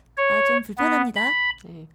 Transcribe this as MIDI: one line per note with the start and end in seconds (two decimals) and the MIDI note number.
0.17 0.57 73
0.78 1.02 59
1.16 1.50 83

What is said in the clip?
아, 좀 불편합니다. 네.